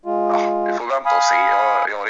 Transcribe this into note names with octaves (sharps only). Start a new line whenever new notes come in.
G#3 F4
F5 G#5 B5 D#6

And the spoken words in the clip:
Ja, vi får vänta och se. Jag, jag,